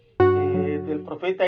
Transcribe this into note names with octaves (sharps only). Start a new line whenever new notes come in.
G2 F#4
F#3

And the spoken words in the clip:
eh, del profeta